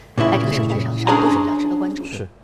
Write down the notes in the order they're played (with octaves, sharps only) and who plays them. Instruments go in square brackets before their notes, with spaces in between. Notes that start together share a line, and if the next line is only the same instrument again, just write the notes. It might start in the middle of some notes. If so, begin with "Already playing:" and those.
[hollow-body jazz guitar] A#2 C#3 E4 E5
C#4 D4 G#4 C5 G#5 A#5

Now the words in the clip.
哎，这个生产厂商都是比较值得关注的。是，